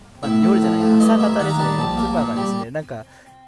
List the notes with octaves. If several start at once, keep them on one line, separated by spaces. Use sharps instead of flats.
A2 E5
A2
F3
A3
G2 D#5
A#3 E5
D#3 F#5
A#5
G3 A5
A#1 A5
A#3
A#2
G3